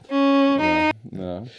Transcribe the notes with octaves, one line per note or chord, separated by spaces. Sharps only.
C#4
D#4